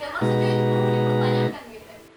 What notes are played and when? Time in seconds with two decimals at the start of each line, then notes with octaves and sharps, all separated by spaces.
0.21 B2 G#3 D#4 F#4 B4 A#5